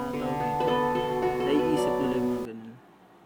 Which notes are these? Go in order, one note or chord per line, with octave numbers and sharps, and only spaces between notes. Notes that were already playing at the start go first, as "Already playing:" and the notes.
Already playing: B3
D3
B3
B4
B3 A4
B2 A4
B2 F#4
A4
B3
B4
F#3 D5
B3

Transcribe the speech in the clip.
tao dito, naiisip nila yung mga ganun.